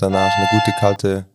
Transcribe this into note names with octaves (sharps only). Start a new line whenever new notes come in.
F5 A5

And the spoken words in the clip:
danach eine gute kalte